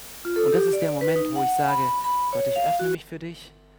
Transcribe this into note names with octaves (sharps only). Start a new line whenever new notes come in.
F4
A4
G4
D5
B4
D#4
F#5
B5
B5
C#5
F5
F#4